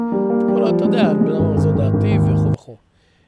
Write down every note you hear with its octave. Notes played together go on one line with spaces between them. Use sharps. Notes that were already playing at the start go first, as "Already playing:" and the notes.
Already playing: A#3
G3
A#3
G3
F3
G#3
G#3
G#3
G#1
G#1
G#1
G#1
D#2